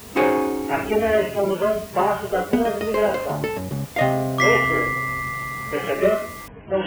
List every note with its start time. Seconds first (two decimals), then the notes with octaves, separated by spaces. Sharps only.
0.16 C#4 D#4 F#4 G#4 C5 C#5
2.53 B3
2.65 D#5
2.81 D#5
2.94 C5
3.14 C5
3.29 D2
3.44 A4
3.56 F#2
3.71 C#2
3.96 C3 D#5 F5
4.38 D6 B6 C7